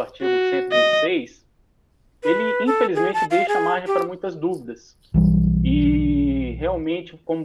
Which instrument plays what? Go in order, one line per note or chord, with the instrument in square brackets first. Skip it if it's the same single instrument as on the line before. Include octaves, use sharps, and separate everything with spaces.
[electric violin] F#4
D#5
[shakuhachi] B4
A4
G#4
A5
F5
G#4
G4
[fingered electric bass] B1 E3 G3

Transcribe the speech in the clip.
artigo 126, ele, infelizmente, deixa margem para muitas dúvidas. E realmente, como